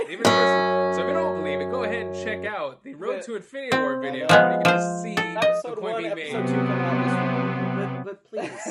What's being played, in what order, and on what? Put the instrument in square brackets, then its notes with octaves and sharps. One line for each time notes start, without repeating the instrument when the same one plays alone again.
[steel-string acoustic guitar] F#2 C#4
[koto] C4
F3 G#3 B3
F3 C5
A4
D#5
[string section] C3 F#3 B3